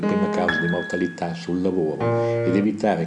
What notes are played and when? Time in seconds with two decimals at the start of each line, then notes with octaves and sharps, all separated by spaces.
0.03 G#3
0.48 G#6
2.00 A#2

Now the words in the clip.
prime cause di mortalità sul lavoro ed evitare